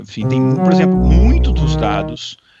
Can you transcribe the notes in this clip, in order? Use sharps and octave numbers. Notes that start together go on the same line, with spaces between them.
C3
F#3
B1
D#3